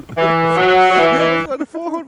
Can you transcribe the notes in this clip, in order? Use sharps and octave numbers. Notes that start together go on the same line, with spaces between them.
E3
F#3
F#3
E3
E3